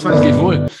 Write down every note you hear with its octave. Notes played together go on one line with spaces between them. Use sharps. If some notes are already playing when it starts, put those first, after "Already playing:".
Already playing: D#3
G1 B4 D5
G1